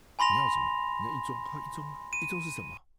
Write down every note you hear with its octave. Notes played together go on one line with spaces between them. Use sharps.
G#5 B5 C6 A#6 F7
D#7